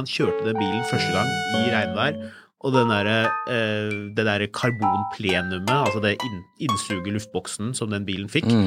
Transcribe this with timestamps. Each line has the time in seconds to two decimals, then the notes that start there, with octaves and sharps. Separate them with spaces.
0.21 C#4 A4
0.55 F#5 G5 A#5
0.94 G2 D#3 G3
1.54 G2 A3 C#5 G7
2.72 A#4 A#5 E6
3.24 A5 D#6 G6 A6 D#7
3.91 D7
4.63 B6
4.82 G5 G#5 A#5 B5 E6
5.29 G5
5.67 D4
5.86 C5
6.20 B5
6.69 C#6
6.90 C5